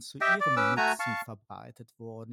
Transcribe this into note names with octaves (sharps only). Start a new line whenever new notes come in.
G4 D#5 E5 G5
D5
C#4 B4 D6 E6
A3 F#4 G#5 A#5
F5 A5 C#6